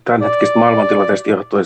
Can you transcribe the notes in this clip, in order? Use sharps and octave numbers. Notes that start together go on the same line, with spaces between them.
D5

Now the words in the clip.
tämänhetkistä maailmantilanteesta johtuen